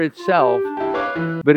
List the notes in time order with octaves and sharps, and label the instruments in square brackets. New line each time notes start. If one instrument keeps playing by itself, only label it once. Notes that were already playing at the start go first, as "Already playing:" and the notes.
[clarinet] F4
G4
D4
[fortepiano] E4 G4
[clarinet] B4 [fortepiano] C#5 F5 D6
[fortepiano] E3